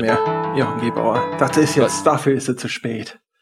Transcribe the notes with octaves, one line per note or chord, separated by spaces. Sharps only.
G2 A4
E3
G2
E3
G2
E3
G2 B4
E3
G2
E3
G2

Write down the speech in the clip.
mehr. Jochen Gebauer, das ist jetzt, dafür ist es zu spät.